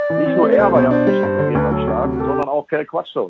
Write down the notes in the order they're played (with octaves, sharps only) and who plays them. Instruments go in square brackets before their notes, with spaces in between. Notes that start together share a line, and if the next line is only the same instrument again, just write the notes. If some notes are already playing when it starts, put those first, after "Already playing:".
Already playing: [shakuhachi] D5
[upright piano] E3
C4
A3
[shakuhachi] D5
[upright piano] C2 [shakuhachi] C5
[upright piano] B2 [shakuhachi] C5
[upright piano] D4 [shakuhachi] C5
[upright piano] G3
G2
D3
[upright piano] D2 [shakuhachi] B4
[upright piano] F#3 [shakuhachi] A4
[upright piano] D2
C3
[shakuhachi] F#4
[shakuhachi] G4 [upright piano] A4